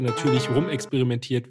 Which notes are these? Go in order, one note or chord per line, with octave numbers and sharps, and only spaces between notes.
A4
E3
A4
G#3